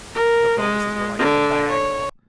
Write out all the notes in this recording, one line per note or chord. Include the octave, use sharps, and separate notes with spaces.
A#4
G#3
D3
C#5